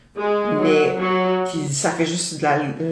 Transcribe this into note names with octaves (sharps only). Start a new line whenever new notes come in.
G#3
F#3
F#3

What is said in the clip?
mais puis ça fait juste de la